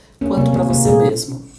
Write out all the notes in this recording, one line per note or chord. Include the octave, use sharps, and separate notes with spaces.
A#3 C#4
C3 A#3
D#3 A#3
C3 A#3
A#2 G#4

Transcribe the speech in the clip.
quanto para você mesmo.